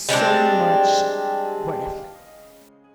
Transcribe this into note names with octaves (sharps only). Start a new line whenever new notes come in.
G3 G#3 C4 D4